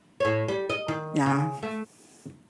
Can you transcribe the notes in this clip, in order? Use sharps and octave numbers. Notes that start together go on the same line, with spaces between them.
A2 C#5
G3
D#5
D#3
C#3
A3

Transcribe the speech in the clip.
Ja.